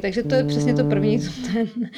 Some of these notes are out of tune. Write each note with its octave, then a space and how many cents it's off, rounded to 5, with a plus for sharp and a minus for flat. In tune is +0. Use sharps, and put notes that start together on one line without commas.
D3 -10